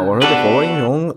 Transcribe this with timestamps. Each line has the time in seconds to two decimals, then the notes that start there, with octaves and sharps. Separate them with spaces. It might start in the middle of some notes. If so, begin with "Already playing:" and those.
0.22 B3 D4 F#4 G4 A4 B4 A5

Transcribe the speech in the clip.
我说这火锅英雄。